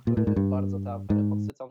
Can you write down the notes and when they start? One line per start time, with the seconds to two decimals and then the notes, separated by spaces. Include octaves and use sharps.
0.07 A#2
0.17 A2
0.27 G#2
0.36 G2
1.10 G#2